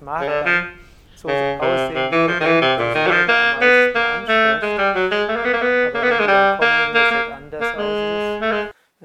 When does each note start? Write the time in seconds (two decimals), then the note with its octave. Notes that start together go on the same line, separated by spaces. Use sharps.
0.21 C#3
0.28 D3
0.46 F3
1.28 C#3
1.62 C3
1.95 C3
2.12 E3
2.28 F3
2.40 D#3
2.45 E3
2.62 C3
2.79 A#2
2.95 D#3
3.07 F#3
3.11 F3
3.28 A#3
3.61 B3
3.95 A#3
4.29 A3
4.62 G#3
4.78 G3
4.95 F#3
5.11 G#3
5.28 A3
5.36 A#3
5.45 B3
5.53 A#3
5.61 B3
5.94 A#3
6.03 B3
6.11 A#3
6.19 G#3
6.28 G3
6.62 A#3
6.95 A#3
7.11 A#3
7.61 A#3
7.78 G#3
8.42 A3
8.52 G#3